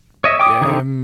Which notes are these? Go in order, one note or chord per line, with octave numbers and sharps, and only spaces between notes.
C#5 D#5 E5
G5 D6 D#6
D3 D#3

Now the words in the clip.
ja,